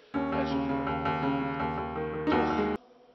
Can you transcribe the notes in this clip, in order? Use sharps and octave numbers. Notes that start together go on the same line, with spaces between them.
D#2 C#4
D#2
C#3
C#3
D#2
D#2
C#3
C#3
D#2
D#2
D#3
D#3
D#4
D#2 F#4
D#2
G#3